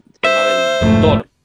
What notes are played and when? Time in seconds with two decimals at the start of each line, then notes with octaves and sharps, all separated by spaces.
0.24 C5 E5
0.82 F1 G#2 F3 A3